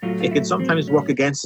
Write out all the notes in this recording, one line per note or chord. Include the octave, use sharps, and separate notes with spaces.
A2 F#3 A3 F4
F4
E4
C4
C#4